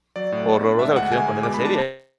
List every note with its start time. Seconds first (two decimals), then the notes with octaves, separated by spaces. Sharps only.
0.16 F#3 D5
0.32 A2
0.48 B3
0.63 D4
0.79 G#3 E5
0.96 D2 F#5
1.11 G#3 G#5
1.28 G#3
1.43 B2 D6
1.54 D4 B5
1.65 A5